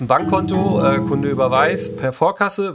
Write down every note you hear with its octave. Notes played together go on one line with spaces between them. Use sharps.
F2 G#2 D#3 F#3 D#4 E4
B2 F3 F#3 G#3 D4 G#4
E4 B5
G#4 A#4 B4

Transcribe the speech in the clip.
ein Bankkonto, äh, Kunde überweist per Vorkasse.